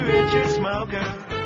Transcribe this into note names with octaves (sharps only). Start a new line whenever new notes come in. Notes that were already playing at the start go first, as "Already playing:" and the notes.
Already playing: D2 C#3 E3
G#4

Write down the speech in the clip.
Richard Smoker,